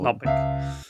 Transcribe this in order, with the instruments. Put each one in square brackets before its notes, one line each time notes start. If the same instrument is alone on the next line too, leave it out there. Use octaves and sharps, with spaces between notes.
[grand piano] C#2 E5 F5